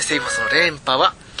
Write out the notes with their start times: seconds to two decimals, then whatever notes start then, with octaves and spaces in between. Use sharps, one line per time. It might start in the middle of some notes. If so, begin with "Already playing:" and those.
0.09 B4
0.26 C#5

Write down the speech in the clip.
セイフォスの連覇は、